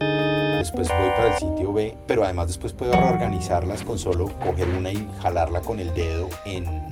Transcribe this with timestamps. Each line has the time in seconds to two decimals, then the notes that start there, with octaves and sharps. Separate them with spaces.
0.01 D3 D#4 G#4 D#6 G6 A6
0.74 B3
0.90 B4 D5 F#5 G5 A#5 C6
1.42 D#4
2.93 E3 F#3 F#4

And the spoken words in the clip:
después voy para el sitio B, pero además después puedo reorganizarlas con solo coger una y jalarla con el dedo en,